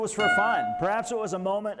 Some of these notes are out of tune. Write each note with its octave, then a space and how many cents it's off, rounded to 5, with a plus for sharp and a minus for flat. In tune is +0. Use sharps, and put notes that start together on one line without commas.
F#5 -45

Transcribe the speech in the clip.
was for fun. Perhaps it was a moment